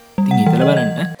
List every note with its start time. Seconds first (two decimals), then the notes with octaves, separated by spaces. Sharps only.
0.18 G3
0.31 F#5
0.46 E3
0.62 D#5
0.77 G#6